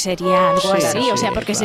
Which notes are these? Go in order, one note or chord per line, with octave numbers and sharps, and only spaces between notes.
C#5
D5
B4